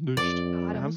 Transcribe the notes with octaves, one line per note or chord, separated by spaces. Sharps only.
F2 D5